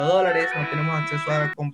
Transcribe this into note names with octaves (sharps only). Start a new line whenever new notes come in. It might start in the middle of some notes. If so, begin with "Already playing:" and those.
Already playing: F#5
A4
F#4
B4
E4
F#4